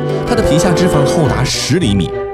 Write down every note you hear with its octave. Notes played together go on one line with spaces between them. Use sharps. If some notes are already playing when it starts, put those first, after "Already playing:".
Already playing: D3 B3 F4
G3
B3 E4 G4
F3
A3 D4
C3
F3 B3
E3
B3 F4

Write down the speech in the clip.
它的皮下脂肪厚达十厘米。